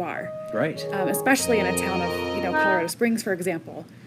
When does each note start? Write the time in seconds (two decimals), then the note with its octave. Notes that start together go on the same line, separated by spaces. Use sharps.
0.16 D#5
0.75 D#3 G#4 C#5
1.38 F2 A#4 D#5
2.53 D#4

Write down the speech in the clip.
are. Right. Um, especially in a town of, you know, Colorado Springs, for example.